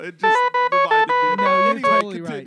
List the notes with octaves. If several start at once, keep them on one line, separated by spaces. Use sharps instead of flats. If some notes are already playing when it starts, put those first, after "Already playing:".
A4
B4
B4
C#5
A4
B4
B4
C#5
C#5